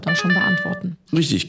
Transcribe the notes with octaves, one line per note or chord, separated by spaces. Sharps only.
D5
G#4
D5
D5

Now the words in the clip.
dann schon beantworten. Richtig,